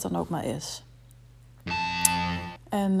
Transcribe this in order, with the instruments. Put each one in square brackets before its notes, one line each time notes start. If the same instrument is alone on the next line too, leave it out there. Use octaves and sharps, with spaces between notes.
[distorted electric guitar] F2 A5